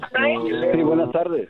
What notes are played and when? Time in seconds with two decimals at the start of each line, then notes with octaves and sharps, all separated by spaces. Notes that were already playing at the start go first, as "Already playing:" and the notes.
0.17 A#2 A#3
0.40 E4
0.51 B2
0.62 B4
0.84 E4